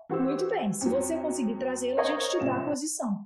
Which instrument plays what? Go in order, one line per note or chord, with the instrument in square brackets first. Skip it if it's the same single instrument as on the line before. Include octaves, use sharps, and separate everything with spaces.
[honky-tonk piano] E3 F#4 G4 C5 E6
F2 F#3
A#4 C5 C#5 D#5 A#5 C#6
C2 A2 F3 C#4 E7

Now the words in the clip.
Muito bem, se você conseguir trazê-la, a gente te dá a posição